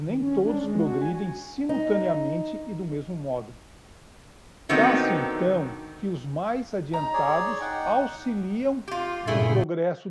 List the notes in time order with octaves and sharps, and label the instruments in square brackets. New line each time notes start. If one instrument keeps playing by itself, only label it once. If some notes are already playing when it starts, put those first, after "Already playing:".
[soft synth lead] D#3
C#4
D4
G#3
F#4
G#5
[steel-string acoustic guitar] D#4
[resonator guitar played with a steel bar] D3 D#3 F#3 B3 C4 D#4
[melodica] D#4 [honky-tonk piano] A#5
[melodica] G#4 C#5 D5
D#4 F#5 G5
[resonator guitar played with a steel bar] F4 G4
[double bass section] G2 A#2 C#3 [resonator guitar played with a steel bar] A3 E4 G#4